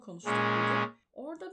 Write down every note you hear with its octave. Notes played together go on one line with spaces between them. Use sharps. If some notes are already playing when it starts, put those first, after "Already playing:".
A#2 G#3 C#4